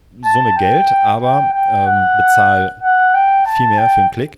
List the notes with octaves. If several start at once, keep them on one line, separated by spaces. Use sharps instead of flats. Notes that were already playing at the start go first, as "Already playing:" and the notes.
A5
G5
G5
G5
F#5
F#5
G5
A5
G5